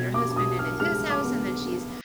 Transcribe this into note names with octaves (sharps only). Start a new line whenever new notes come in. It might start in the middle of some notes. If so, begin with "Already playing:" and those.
Already playing: B2 G#6
D6
D6
B1 D#6
F6
G#3 F6
D6
B3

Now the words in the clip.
her husband into his house and then she's